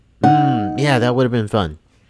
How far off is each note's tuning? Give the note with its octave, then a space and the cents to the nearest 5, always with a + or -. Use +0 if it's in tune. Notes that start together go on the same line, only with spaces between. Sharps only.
D#4 +0 F#5 +0